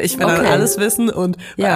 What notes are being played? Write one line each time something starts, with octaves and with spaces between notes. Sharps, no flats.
C4
F4
C#5
G#4
G4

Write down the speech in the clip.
Ich will dann Okay. alles wissen und Ja.